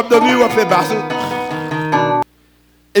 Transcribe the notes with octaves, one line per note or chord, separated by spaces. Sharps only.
D4
D#4
B3 F4
B3
D#3
B3
B3 D#4
B3
D#3
D#3
B2 D4